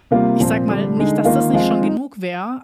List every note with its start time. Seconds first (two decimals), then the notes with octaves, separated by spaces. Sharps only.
0.11 C3 G3 A#3 F4
0.40 A#2 F3 C4
0.68 D3 G3 D4
0.97 D3 G#3 D#4
1.25 D#3 A#3 F4
1.53 F3 G#3 C4 F4
1.82 D#4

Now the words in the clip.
ich sag mal nicht, dass das nicht schon genug wäre.